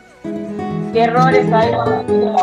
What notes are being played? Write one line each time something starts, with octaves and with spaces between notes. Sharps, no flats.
G#3 E4
E4
G#3
F#4
E3
A#3
E3 G4
G#4
G#3
A4
A#2 A#4
B3 A4
G#3 G#4